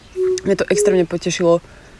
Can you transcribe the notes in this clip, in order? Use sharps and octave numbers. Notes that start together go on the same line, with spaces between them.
F#4
G#4